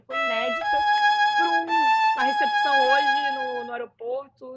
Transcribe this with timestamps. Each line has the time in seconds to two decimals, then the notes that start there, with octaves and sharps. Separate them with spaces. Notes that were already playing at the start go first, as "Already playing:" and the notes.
0.12 E5
0.64 G#5
1.68 A5
2.20 G#5